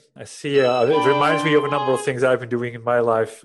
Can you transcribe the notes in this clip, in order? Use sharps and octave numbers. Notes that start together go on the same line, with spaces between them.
E6
D4 D5 G5 B5
C6
G#4